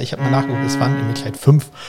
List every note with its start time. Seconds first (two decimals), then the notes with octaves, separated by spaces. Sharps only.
0.18 C#3
0.52 C#3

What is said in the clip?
Ich habe mal nachgeguckt, es waren in Wirklichkeit fünf